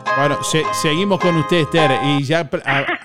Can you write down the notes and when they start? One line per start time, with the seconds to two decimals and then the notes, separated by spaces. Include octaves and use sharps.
0.06 G#4 C5 D#5 G#5
0.63 G#4 C5 D#5
1.20 G#4 C5 D#5
1.77 G#4 C5 D#5 G5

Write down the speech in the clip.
Bueno, se- seguimos con usted, Esther, y ya pr- a-